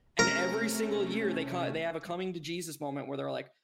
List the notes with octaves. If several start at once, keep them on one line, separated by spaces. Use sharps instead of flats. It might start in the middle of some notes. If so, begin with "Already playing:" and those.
C3 A3 C#4 A#4